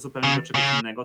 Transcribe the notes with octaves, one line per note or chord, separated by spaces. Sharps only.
C#3
C#3